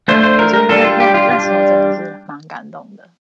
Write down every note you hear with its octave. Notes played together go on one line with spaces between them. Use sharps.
A3 D4 F4 C5
C5
A#4
A#4
G3 D4 F4 A4
F4
G4
F4
G3 D4 F4